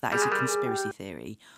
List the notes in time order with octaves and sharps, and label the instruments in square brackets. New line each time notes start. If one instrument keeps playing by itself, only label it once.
[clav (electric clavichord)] G3 [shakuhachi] G#4
[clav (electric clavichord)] G#3
[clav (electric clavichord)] G3 [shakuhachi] A#4
[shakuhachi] G#4
G4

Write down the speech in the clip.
That is a conspiracy theory.